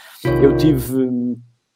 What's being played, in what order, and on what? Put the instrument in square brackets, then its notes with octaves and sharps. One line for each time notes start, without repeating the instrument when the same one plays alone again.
[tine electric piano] B1 C3 [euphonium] D#3 [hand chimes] F4 C#5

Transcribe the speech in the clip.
Eu tive a